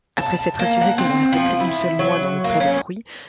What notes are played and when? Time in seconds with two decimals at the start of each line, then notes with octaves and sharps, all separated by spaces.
0.18 A5
0.59 A#3
0.81 F#5
0.98 C4
1.33 F3
1.60 E4
1.99 F#3
2.44 A#3
2.60 C#4